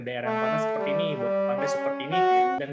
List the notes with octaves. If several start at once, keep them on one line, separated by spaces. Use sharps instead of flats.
A3
G3
G3
C#4
F#4